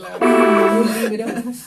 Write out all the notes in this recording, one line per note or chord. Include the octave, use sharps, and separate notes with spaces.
E4 F#4 G4 A4